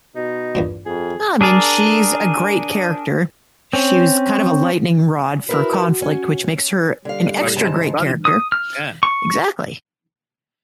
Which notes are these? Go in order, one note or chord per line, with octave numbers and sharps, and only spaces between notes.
B2 D#4
E2 G2 A#2
F2 G#4
D4 G#4 A#4 D5
C4 C#4
E4 F#4 A#4 B4
C#4
D3 G3 F5
G#2 C#3 A5
D#6
F6
C#6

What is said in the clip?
I mean, she's a great character. She was kind of a lightning rod for conflict, which makes her an That's extra great character. Yeah, Exactly.